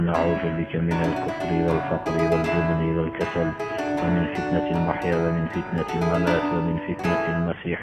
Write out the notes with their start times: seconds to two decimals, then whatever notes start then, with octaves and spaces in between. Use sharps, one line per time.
0.14 F#2 E3 C#4 E4
0.91 E2 B2 F#3 D4 F#4
1.04 C#4 E4
1.16 F#4
1.28 E4
1.40 D4 F#4
1.68 E2 C#3 F#3
2.06 E4 G#4
2.19 E4 G#4
2.32 E4 G#4
2.44 E2 D3 F#3 E4 G#4
3.21 A2 E3 E4 G#4
3.59 E4 G#4
3.78 D4 F#4
3.97 E2 D3 F#3
4.35 D4 F#4
4.74 G#2 F#3
5.02 F#4
5.12 E4 G#4
5.50 A2 F#3
5.78 G#4
5.88 F#4 A4
6.01 E4 G#4
6.14 C#4 E4
6.26 E2 B2 F#3 B3 D4
6.99 F#4
7.04 A2 E3 E4 G#4